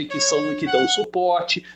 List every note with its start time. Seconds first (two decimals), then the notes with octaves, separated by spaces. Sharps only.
0.10 C#5
0.67 F#5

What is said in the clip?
e que são que dão suporte,